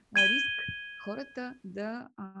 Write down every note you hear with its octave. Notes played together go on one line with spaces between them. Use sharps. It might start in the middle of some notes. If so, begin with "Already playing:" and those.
G#6 D#7 G7